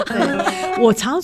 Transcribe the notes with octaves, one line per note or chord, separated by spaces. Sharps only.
A#3
C#4
G3
F#4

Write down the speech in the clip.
对，我常。